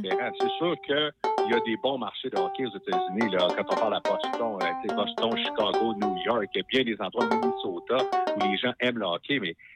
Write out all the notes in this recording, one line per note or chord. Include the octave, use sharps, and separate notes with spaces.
G4
G4
A4
G4
A4
G4
F#4
D4
D#4
D4
C4
D4
D#4
C4
D4
C4
A#3
A3
A#3
D4
D#4
G4
F#4
A#4
A4
G4
G4
F#4
D#4
F#4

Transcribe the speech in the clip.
différent. C'est sûr que il y a des bons marchés de hockey aux États-Unis. Là, quand on parle à Boston, euh, Boston, Chicago, New York, il y a bien des endroits Minnesota où les gens aiment le hockey, mais